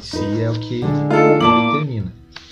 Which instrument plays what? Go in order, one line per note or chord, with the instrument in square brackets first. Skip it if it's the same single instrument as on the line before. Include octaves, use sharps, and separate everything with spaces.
[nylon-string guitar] D#4 B4
D3 G#3 D4
[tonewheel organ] A3 D#4 [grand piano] F4 A4
[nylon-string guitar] A#3 E4 D5 [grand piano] A5 F#7 [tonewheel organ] D6